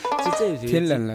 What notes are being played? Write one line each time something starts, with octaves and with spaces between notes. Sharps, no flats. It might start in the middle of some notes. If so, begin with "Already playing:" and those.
B4
D4
C#4
D4
D#5